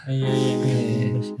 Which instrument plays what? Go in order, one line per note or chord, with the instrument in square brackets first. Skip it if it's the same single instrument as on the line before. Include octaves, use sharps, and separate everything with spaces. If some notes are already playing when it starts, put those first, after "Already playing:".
[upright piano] G#3 C4 D#4 F#4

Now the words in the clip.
Iya iya iya.